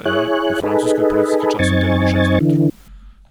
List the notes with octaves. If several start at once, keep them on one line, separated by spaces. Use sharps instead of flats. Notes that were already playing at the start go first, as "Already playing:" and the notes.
E4 G#4 C#5 F#6
D#4 G#4 A4 B4
F#2 C4 D#4 G#5 C#6 A6
D3 E3